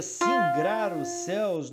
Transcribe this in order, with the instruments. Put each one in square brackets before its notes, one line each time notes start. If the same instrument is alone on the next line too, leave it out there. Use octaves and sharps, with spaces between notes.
[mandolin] F4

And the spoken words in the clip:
singrar os céus